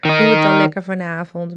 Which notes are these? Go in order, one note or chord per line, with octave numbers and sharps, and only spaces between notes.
D#3 D#4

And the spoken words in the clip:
Doe het dan lekker vanavond.